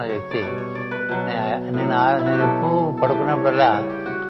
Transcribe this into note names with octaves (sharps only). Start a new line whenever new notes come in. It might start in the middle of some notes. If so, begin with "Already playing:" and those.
Already playing: C#3 F#3
C#5
D5
B2 G3 C#5
C#5
D5
B4
B2 F#3
A2 F#3
E4
F#4
G4
B2 F#3 A4
A4
C#3 E3 G3 G4
C#5
D5
C#3 G3 C#5
G4
F#4